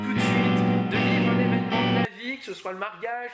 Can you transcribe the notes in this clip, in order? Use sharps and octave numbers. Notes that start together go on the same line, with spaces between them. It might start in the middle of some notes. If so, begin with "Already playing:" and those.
Already playing: G#2
A#2 F#3 B3 D4 G4
A#2 F#3 B3 D4 G4
A#2 F#3 B3 D4 G4